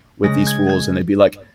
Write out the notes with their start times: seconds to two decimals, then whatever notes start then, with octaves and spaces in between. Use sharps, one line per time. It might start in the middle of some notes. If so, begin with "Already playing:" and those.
0.24 C#3 G#3 A#6
0.47 G#6
0.69 G#6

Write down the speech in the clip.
with these fools, and they'd be like,